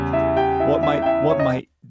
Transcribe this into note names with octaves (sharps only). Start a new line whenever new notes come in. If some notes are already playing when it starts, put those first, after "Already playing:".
Already playing: E2 C#3 G3
E4 E5
G4 G5
E4 E5
E4 E5
G5
E4 E5
C#5
D#5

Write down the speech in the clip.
What might what might